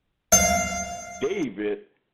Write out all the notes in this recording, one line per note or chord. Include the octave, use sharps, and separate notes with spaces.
F5